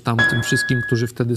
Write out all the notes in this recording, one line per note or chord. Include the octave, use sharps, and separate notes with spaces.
G#6